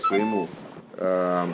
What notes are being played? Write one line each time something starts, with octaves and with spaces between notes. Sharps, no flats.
E6
F5
A5